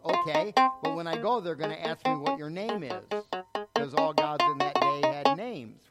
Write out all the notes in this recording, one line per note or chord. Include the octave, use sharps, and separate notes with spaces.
D#4
F4
D#4
C4
C#4
A#3
G#3
A#3
C4
C#4
G#3
F#3
G#3
F#3
G#3
A#3
C#4
D#4
F4
F#4
F#4
F4
D#4
C#4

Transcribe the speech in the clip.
Okay, but when I go, they're going to ask me what your name is. Because all gods in that day had names,